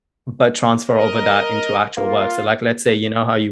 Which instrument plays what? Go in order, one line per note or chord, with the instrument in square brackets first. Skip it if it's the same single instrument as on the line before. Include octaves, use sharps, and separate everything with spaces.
[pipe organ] A#4 D#5
[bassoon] A#3 [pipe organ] F4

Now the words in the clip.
but transfer over that into actual work so like let's say you know how you